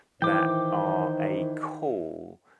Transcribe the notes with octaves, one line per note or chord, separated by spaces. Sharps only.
D#3 E3 C5 G5 D6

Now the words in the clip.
that are a call